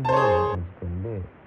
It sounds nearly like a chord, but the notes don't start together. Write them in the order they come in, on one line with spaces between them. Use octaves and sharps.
A5 C5 C#5 G#4